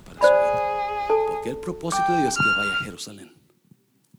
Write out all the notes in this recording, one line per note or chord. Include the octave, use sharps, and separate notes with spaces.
G#4 C5 D5 B5
A4 A5
G5 D6
F6